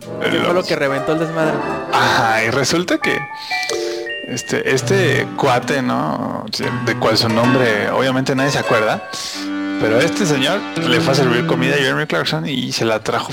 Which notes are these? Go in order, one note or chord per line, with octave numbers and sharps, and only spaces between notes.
F#2 A#2 E3 G#3
A#3 G4 D#5
D5
F#3 A3 C4 D4 D#4 F4
D#2 C3 E4 G4 A5
G#3 F4 G4 C5
G#5 D6 A6 C#7 D7
A5
F#5 B6 D7
F4 G4 A4 A#4 D5
A#6 F7
E2 B2 D3
F#3 G3 D4
C3 D#3
B3
B2 G4 A#5
D#3 A#3 A#4 D#5 A#5
F#3 A3 A#3 C#4 D#4 F4
A#4 C5
C5 C#5 E5
F#5
G2 D4
E3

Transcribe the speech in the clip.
¿Qué fue lo que reventó el desmadre? Ajá, y resulta que este, este cuate, ¿no? De cual su nombre obviamente nadie se acuerda. Pero este señor le fue a servir comida a Jeremy Clarkson y se la trajo